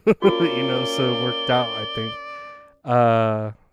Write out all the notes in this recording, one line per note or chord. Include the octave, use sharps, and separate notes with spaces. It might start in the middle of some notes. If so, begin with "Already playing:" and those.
A#3 C#4 F4 F#4 D5 G7